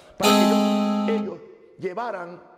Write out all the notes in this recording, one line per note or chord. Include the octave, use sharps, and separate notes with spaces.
G#3 A3 C4 G#4 A4